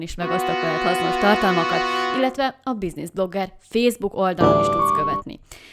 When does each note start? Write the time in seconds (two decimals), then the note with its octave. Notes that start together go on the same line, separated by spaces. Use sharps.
0.22 B3 F4 F#4
4.41 A1 D2 G2 E3 D4 D6
4.79 C#6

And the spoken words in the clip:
is megosztok veled hasznos tartalmakat, illetve a Business Blogger Facebook oldalon is tudsz követni.